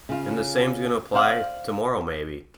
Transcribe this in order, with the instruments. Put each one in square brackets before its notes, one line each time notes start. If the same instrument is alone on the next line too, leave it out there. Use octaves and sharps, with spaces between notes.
[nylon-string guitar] C#3 F4
C5 D5 F5 F#5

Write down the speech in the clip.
And the same's going to apply tomorrow, maybe.